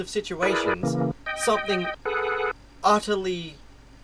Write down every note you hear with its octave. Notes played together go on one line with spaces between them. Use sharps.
E4 G#4 A#4 B4 D5
C#3 E3 A#3
D#5 G5
G#4 A4 B4 F#5